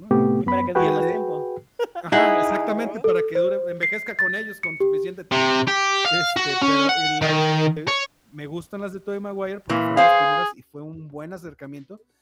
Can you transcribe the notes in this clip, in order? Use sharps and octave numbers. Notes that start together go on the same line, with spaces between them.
A2 C3 A3 B3 G4
F#2 B3 B5
F#4 G#4 B4 G5
D#4 E4 G#4 F#5
A4
C5
C7
A6
C#7
G4
C3
G4
F5
F#4
C#4
F#5
D#3
C#5
A#2 E3
G#4 C5 F5